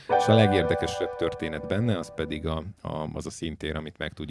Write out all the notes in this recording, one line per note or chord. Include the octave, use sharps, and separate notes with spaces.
B4 D5 F#5 G5